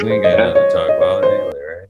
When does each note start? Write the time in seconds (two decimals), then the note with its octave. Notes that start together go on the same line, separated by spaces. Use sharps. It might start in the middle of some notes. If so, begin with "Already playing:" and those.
Already playing: G#4
0.10 C5
0.24 D#5
0.33 C#5
0.55 C#5
0.89 D#5
1.01 C#5
1.23 C5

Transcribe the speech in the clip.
We ain't got nothing to talk about anyway,